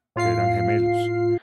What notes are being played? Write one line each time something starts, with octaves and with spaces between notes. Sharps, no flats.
A2 F4 F5 C7